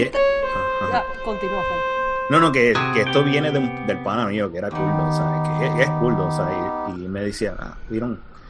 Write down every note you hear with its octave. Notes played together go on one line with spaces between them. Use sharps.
C#5
C5
C5
C3 F#4 G#4
B3 G4 G5
D#2 D#3 B3 D#4 G4